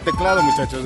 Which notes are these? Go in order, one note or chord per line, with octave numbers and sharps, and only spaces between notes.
C#6
A5
F6
A5